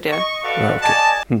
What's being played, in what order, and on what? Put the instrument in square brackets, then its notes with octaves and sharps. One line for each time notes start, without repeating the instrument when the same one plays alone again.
[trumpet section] D#5 C#6
F#4 A4 B4 D5 F5
D5 D#5 G#5 A5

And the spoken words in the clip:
det. Ja, okej.